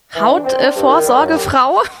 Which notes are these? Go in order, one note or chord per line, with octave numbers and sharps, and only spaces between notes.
E3
D4
C4
D4
G2
D#3
G3
F#2
G4